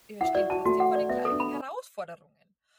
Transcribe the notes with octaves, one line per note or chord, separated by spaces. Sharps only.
E4 F#5
F#4 D5
F#4 A5
A3 F#4
F#5
D5
B3 E5
A4
D4
B5